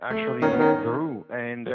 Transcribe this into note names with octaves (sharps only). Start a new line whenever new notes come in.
A3
D#3 C#4
B3
D#3
C#4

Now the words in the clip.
actually grew and